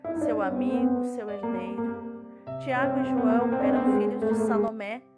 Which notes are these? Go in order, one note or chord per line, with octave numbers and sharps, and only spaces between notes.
E4
D#4
D4
C#4
B3
C4
C4
B3
A#3
A#3
C#4
C4
C4
B3
A#3
A#3
C4
D4
C#4
B3
C4
G#3
A3
A#3
A3
G#3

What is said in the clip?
seu amigo, seu herdeiro. Tiago e João eram filhos de Salomé,